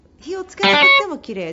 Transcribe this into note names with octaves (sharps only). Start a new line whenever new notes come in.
G3
D4
C#5